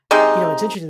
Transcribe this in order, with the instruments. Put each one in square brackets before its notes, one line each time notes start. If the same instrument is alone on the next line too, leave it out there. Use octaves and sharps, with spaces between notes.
[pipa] C3 G#3 D#4